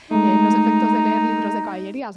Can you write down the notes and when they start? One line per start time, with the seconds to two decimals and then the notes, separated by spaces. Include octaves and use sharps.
0.11 G#3 A3 D#4 A#5